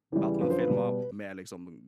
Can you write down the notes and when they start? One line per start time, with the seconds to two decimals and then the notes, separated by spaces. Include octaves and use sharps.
0.12 E2 C#3 E3 G3
0.41 F#2 D3 F3 B4
0.50 C5
0.59 B4
0.69 B2 G3